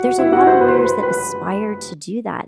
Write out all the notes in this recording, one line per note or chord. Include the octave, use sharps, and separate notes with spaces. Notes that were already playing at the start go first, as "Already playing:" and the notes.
Already playing: F#4 F#5
E4 E5
F#4 F#5
C5
B4 B5
C6
B4 B5
B4 B5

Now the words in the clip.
There's a lot of lawyers that aspire to do that.